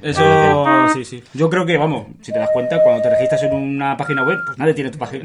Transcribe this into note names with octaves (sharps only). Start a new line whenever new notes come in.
G4
D#4
D#5
F6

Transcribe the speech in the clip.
Eso, sí, sí. Yo creo que, vamos, si te das cuenta, cuando te registras en una página web, pues nadie tiene tu página.